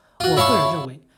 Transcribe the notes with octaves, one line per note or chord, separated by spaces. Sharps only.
F4 F#4
E4 C#5 F5 A5 C#6